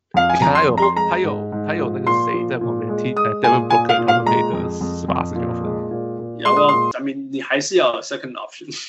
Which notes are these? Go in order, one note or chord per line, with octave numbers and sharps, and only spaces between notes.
F2 F5
G#5
F2 A#5
C6
F2
A#5
C6
G#3 A#5
G#2
G#2
F3
A#2 C6
F3
A#2
G#3
G#3 D#6
A#2 G#5
A#2 G#5
F5
A#2
F5
G#3 A#5
F2
F2
F2
A#2
G#3
A#2
A#2
G#3 C6
D#6
A#2 C6